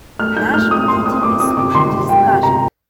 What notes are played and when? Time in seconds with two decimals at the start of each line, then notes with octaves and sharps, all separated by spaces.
0.19 A3 F6
0.37 D#4 G6
0.54 A2 F6
0.71 C4 D#6
0.88 A2 C6
1.05 C4 D#6
1.23 A2 D6
1.40 C4 D#6
1.57 C3 D6
1.75 D#3 C6
1.92 G3
2.09 G3 G5
2.26 C3 G5
2.43 C3 A#5